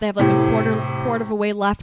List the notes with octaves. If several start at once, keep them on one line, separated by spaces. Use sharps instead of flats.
A2 C3